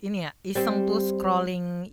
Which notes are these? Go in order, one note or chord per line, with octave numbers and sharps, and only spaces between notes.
G3 C4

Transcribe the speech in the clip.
ini ya iseng tuh scrolling